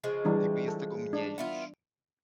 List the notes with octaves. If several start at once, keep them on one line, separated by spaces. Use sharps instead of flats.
C#3 F3 G#3
E3 G3 D4
A4
D4
B3 E4 F4